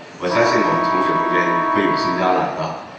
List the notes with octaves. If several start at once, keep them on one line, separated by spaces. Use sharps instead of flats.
D#4 E4 B5 C#6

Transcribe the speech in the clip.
我相信我们同学中间会有新疆来的。